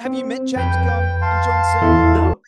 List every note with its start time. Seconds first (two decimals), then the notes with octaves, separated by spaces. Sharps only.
0.05 C4
0.56 F2 B4 G5 G6
1.22 F5 A5 C6
1.82 E2 E4 A4